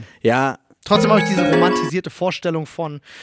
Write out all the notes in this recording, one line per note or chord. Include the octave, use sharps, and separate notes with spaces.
E3 G#3 A#4 C5
G#5 G#6 C#7
D4 C5 C#5 F5
B3 F4 G#4 G#6 A6
B5 C#6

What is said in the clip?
ist, ja, Trotzdem habe ich diese romantisierte Vorstellung von,